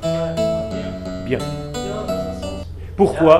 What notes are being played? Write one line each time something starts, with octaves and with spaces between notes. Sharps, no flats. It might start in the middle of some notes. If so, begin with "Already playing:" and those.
E3 E4
A3 E4
F#2
F#2
D3 A4
B3 B4
F#2 E5
D4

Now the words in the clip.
Bien. Bien. Bien dans un sens, mais Pourquoi?